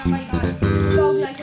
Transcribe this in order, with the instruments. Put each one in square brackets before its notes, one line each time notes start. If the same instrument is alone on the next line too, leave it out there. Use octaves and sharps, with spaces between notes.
[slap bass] F2 [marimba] A3
[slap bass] E2 [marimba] D3
[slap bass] F2
[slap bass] E2 G2 [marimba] D3
[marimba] G4